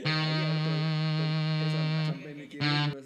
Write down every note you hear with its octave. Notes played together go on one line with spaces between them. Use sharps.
D#3
D3